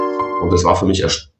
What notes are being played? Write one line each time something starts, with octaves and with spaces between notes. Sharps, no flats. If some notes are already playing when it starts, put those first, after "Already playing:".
Already playing: D4 F#4 A#4 D5 C6
C6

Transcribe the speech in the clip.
Und das war für mich